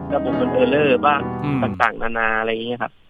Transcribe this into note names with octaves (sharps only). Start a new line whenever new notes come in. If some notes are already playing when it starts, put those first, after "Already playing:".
Already playing: E2 C#3 G3
D#4
C#4
E2 B2 G#3 B3 D#4
G#4
B4
A#4
G#2 G3 A#3
E2 B2 G3 B3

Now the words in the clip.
ระบบมัน error บ้างอืมต่างๆนานาอะไรอย่างเงี้ยครับ